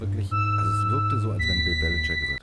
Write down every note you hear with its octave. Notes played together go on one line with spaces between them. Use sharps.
G2
G#2 E6
D#2 B6